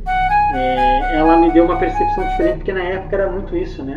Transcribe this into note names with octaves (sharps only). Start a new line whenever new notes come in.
F#5
G#5
F#5
G#5
F#5
G#5
F#5
F#5
G#5
F#5
D#5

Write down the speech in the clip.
é, ela me deu uma percepção diferente, porque na época era muito isso, né?